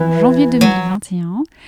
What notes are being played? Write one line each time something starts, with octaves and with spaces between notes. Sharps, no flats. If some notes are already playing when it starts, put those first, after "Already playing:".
Already playing: E3
F#3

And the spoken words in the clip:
en janvier 2021.